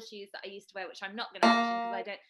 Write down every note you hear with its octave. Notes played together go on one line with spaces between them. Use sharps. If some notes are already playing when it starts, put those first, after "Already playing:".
A#3